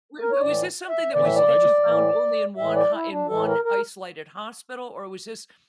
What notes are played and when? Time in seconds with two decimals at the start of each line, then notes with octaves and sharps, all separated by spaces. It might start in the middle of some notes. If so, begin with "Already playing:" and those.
0.21 A#4
0.31 C#5
0.41 A2 E3 D5
0.89 E5
1.14 A2 E3 D5
1.24 E5
1.36 D5
1.85 A2 E3
2.57 A2 E3 E5
2.75 D5
2.93 E4
3.11 D4
3.28 A2 E3 A4
3.47 A#4
3.65 A#4